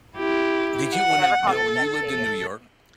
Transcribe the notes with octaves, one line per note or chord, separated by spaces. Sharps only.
E4 G4
F#5
A4
A4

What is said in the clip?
Did you I when, never they, no, it when you lived in New York?